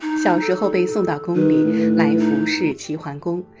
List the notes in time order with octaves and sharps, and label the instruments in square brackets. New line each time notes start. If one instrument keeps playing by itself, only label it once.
[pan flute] D#4
A4
[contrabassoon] D#3 [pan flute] B4
[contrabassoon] A2
[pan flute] D#4